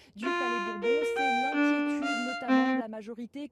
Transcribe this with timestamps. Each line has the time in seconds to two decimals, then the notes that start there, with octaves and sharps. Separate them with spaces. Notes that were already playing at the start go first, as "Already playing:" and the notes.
0.23 F4
0.82 A#4
1.16 G5
1.54 D4
2.03 F5
2.48 C4